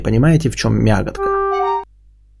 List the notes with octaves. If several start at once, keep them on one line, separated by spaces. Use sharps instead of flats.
G4
F#5
A#5